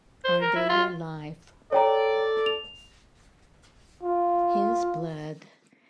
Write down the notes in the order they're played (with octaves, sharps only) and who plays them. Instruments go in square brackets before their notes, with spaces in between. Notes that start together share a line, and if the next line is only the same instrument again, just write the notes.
[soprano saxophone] C5
A#4
E4
F4
[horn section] A4 D5 [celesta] C#5 G5 A#5
[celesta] F7
[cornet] F4